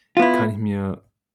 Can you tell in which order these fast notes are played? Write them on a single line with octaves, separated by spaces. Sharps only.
F4 B3 E4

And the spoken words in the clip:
kann ich mir,